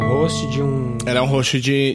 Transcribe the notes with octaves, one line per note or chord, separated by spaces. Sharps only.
G1 A3 C#6 B6